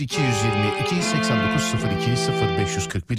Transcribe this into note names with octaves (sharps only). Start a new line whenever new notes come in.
G3 G#4
F3 A3 F4
E3 G4